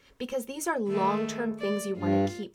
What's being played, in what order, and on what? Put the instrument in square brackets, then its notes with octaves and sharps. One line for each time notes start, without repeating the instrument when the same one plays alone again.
[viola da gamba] D#3 G#3 A3
D5
[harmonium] G2 [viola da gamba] F4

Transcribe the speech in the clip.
because these are long term things you want to keep.